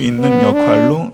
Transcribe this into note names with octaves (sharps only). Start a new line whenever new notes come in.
B3
D4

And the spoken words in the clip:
있는 역할로